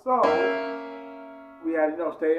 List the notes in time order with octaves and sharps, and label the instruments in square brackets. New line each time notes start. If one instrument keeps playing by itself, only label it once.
[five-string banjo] A#3 [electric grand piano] C#4 E5